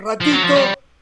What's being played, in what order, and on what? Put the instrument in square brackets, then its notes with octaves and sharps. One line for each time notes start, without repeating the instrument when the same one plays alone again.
[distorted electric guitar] F3
F#3
F3
G3